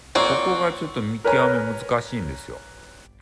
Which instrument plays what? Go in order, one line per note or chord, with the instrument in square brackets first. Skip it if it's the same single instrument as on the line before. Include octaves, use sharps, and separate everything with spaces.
[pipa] A#3 F#4 [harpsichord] C4 [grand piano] F4 C#5 D5
[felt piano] A#4 B4 C#5 G#5 A#5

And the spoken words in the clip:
ここがちょっと見極め難しいんですよ。